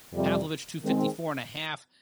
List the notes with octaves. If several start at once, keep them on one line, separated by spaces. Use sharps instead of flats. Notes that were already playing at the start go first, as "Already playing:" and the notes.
F2 C3 G3
D#3 G#3 C4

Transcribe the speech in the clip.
Pavlovich 254 and a half,